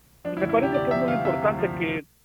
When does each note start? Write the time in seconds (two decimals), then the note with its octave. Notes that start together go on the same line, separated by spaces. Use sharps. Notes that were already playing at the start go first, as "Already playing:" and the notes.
0.25 F3 D4
0.37 E4
0.41 D2
0.49 E4
0.58 C3 G4
0.74 D2 D5
0.91 F3 E5
1.08 D2 F5
1.25 C3 E5
1.42 D2
1.59 F3